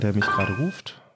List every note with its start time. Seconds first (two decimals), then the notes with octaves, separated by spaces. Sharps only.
0.22 G6
0.28 D6
0.34 C6
0.40 D#7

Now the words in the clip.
der mich gerade ruft,